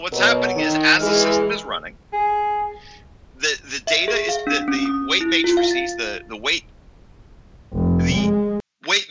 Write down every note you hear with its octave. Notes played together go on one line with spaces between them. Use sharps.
B2 A#4 C#5
D#3 A#4
E3 G#3 G#4 F6
G#4
E5
G#4
F5
D4
C#4
D#6
E4
F4
F5
A6
F1
G#3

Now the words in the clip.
what's happening is, as the system is running, the the data is the the weight matrices, the the weight the weight